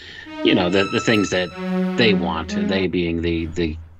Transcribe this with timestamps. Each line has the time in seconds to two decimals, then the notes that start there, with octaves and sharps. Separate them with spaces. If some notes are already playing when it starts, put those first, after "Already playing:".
0.25 D#4
0.67 E6
1.49 F#3
2.47 G#3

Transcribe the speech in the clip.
you know, the the things that they want. They being the the,